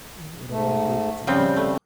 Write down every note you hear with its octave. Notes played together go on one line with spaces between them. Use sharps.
G#2 A3
C#3 F3 G3 C4
A3